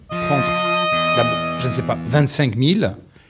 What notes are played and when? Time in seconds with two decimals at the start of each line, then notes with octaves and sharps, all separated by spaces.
0.12 F3 D#5
0.92 E2